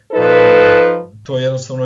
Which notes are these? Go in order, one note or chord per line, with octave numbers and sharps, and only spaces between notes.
F3 D#4 A4 B4